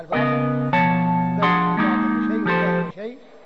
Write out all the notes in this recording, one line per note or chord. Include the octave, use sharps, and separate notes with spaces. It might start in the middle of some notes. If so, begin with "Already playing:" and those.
C#3 B3 A#4 D#5
B2 F3 C#5 A5
F3 D4 G#4 F#5 C6
G#3 A#3 D#4
F3 G4 A4 C5